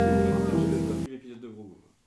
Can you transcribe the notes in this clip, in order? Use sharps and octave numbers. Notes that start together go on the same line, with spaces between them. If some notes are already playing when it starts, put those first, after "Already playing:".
Already playing: F1 G3 A#3
G3
F1
E3
E3